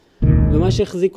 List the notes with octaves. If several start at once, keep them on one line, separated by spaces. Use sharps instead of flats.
E1 C#2 A#2 D#3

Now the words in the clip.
ומה שהחזיק